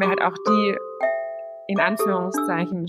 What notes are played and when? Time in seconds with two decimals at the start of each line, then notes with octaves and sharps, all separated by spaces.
0.03 F#4 G4 D6
0.46 A4 C5 C6 D#6
1.01 E5 G5
1.76 E5 D6
1.99 G4 A4
2.34 D4 E6